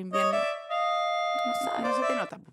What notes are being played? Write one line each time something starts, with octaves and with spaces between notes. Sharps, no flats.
C#5 D#5
D5 E5
D#5 F5
C5 D5
D5 E5